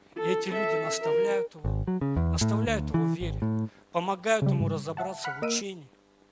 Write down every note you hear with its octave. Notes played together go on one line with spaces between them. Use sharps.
A4
A4 E5
A#4
G#1
F#3
C#3
E2
A2
D2
E3
G#1
A2
C#3 G3
G#2
E5 F#5 A5
F#5 B5 F6 F#6 B6 C#7
A#3 A#4 D#5 E6 D7 D#7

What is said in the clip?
И эти люди наставляют его, наставляют его в вере, помогают ему разобраться в учении.